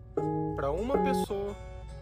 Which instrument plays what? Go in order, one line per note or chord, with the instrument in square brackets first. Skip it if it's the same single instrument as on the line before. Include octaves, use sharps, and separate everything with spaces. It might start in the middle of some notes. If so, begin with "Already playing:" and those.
[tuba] D#3 [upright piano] G#4
[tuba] F#3 [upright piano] G#4